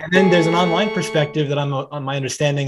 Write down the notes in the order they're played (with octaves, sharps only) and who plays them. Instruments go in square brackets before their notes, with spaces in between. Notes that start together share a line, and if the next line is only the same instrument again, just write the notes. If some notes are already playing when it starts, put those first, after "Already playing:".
[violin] A3 C#6 [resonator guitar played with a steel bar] G#4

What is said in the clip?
And then there's an online perspective that I'm on my understanding.